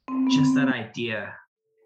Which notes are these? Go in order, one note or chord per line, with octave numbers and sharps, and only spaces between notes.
C4
B3